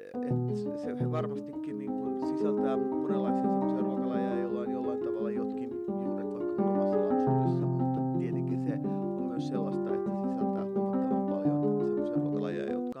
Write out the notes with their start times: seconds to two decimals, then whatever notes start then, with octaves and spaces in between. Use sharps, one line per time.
0.14 B3
0.30 B2
0.49 G#3
0.66 D4
0.83 B3
1.00 B2
1.18 G#3
1.35 D4
1.53 D#4
1.70 G#3
1.87 C4
2.05 G4
2.22 D#4
2.40 G#3
2.57 C4
2.74 G4
2.92 D#4
3.09 G3
3.27 C4
3.44 G3
3.62 D#4
3.79 G3
3.97 C4
4.14 G3
4.31 F4
4.49 G#3
4.66 C4
4.84 G#4
5.01 F4
5.19 G#3
5.35 C4
5.53 G#4
5.71 F4
5.88 G3
6.05 D4
6.22 G#4
6.40 F4
6.58 G3
6.75 D4
6.92 G#4
7.10 C4
7.27 C3
7.45 F3
7.62 C3
7.79 C4
7.97 C3
8.14 F3
8.32 C3
8.49 C4
8.67 D3
8.84 G3
9.02 F4
9.18 C4
9.36 D3
9.54 G3
9.72 F4
9.89 G4
10.06 G3
10.23 C4
10.41 G3
10.58 G4
10.76 G3
10.93 C4
11.11 G3
11.28 D4
11.45 D3
11.63 G#3
11.80 F4
11.97 D4
12.15 D3
12.32 G#3
12.50 F4
12.68 B3